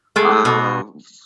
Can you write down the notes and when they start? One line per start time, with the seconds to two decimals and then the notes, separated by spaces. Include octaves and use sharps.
0.16 G#3 A3
0.45 B2